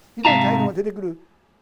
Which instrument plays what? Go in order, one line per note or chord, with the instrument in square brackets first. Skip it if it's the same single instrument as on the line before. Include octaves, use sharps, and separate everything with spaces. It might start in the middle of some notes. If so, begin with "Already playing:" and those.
[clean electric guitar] G#2 C3 E5 F5 A5 A#5